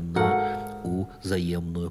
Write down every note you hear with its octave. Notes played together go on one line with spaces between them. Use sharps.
G#2 F#4 A4 A#4 F5 F#5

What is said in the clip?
на узаемную